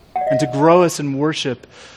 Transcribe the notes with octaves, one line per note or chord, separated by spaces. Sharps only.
F#5
D5
D#5